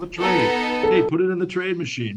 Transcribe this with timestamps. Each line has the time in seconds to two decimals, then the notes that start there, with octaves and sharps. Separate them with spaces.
0.18 B3 D#4 A4
0.83 A4